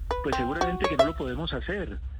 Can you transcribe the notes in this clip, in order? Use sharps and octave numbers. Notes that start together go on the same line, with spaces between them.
B4
C4
F#4
C#5
E5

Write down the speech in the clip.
pues seguramente que no lo podemos hacer